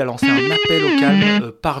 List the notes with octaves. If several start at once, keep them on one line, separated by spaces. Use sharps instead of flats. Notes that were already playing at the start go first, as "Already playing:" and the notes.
C#4
G4
G#4
G#4
G4
C#4
G3
G#3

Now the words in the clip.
a lancé un appel au calme par